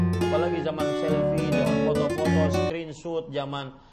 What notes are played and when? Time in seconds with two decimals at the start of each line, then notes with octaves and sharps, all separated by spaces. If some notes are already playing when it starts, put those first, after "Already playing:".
Already playing: F#2 F3
0.13 A4
0.21 F4 G#4
0.80 D4 F#4
1.08 D2 D3 F#3
1.38 B3 D4
1.52 G#3 B3
1.66 A3 C#4
1.95 B3 D4
2.10 F4
2.18 F#4
2.24 F#2 F3 C#4 F4
2.53 D4 F#4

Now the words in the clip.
Apalagi zaman selfie, zaman foto-foto, screenshot, zaman